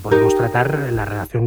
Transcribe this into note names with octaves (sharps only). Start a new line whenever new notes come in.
D#4 G4 A#4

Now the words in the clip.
podemos tratar la redacción